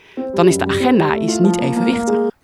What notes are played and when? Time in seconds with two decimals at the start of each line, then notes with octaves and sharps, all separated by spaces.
0.17 C4
0.33 G3
0.50 F#2
0.65 G3
0.80 C4
0.97 G3
1.13 A3
1.28 F4
1.44 F3
1.60 A#3
1.76 A#3
1.92 A#3
2.08 G#3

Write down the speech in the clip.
dan is de agenda is niet evenwichtig.